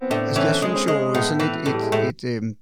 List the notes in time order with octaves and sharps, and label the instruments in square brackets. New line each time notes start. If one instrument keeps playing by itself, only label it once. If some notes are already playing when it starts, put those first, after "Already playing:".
Already playing: [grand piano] B3 C4
[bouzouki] A2 [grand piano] D4
[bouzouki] E3 [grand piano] C#4
[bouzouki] G#3
[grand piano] C4
[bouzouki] G#3
[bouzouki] A2 [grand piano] B3
[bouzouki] E3
A2
[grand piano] G3
G#3
[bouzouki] A2 [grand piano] A3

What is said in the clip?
altså jeg synes jo sådan et, et, et øh,